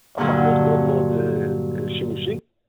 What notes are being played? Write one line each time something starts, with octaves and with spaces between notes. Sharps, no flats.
G2 A#2 D3 F#3